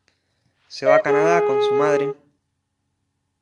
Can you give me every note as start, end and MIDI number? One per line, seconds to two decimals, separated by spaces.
0.86 0.99 75
1.07 2.10 68